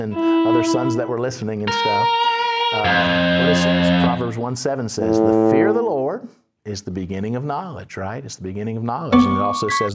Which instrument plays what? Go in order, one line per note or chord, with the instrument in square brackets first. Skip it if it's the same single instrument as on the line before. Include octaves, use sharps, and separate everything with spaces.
[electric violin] E4
[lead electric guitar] A#4
F2
[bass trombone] A2
[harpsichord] B3 [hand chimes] C#6 D6
[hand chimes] C#6 G#6 B6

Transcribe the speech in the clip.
and other sons that were listening and stuff. Uh, what does Proverbs 1 7 says? The fear of the Lord is the beginning of knowledge, right? It's the beginning of knowledge. And it also says